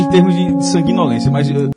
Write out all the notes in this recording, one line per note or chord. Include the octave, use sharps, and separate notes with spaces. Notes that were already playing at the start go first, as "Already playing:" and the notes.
Already playing: C#4
F3
C#4
A#3
C#3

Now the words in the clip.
Em, termos de, de sanguinolência. Mas uh,